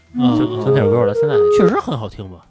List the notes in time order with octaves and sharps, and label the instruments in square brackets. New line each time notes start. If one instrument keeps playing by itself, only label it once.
[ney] B3
D#4
F#4
G#4
A#4
B4
A#4
G#4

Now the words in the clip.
嗯，就嗯就那首歌，我到现在还听。确实很好听吧？